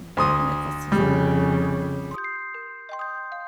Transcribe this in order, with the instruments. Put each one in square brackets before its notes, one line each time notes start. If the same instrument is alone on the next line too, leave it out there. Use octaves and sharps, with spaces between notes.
[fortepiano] D2 C6 D#6
[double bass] F2 C#3 [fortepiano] G3